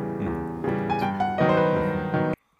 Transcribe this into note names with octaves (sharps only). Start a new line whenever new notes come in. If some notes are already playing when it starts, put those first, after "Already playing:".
Already playing: E2 C#3 E3 G3
E2
C#3 E3 G3
G#5
G2 G5
F#5
D#3 F#3 B3 D#5
C5
B4
G2
D#3 F#3 B3